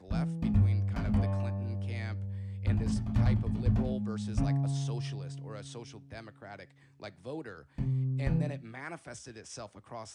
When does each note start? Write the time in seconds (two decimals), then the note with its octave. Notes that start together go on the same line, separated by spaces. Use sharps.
0.11 E3
0.42 G#2
0.54 G2
0.96 G2
1.05 G#2
1.14 G2
2.67 G#2
2.77 A#2
2.86 G#2
2.96 A#2
3.06 G#2
3.16 A#2
3.26 G#2
3.36 A#2
3.46 G#2
3.55 A#2
3.66 G#2
3.76 A#2
3.85 G#2
4.37 C#3
7.78 C3
8.26 E3